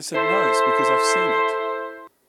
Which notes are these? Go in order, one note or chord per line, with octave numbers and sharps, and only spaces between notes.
E4 A4 C5